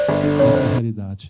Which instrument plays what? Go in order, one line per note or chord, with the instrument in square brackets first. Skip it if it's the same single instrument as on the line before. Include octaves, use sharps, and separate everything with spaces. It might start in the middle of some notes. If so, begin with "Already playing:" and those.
Already playing: [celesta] C5 D5
[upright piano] G1
D3
[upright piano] F2 [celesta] C#5
[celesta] C5